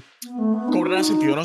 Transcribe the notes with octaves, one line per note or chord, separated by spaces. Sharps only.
B3
A3
B3
D#4
F#4
D#4